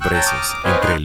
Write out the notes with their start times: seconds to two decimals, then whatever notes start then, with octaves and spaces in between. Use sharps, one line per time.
0.01 G5 C#6 E6 F#6
0.13 C#5 G5 A5 A#5
0.27 D6 D#6 F6
0.46 D6
0.64 C4 B4 C#5 D#5 F5 G#5
0.82 D#4 C6 F6 F#6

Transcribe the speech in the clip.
brezos entre el